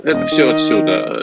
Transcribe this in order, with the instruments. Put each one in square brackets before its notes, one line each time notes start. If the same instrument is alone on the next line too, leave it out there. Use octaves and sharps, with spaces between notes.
[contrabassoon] E1 [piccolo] D#5
[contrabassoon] D#3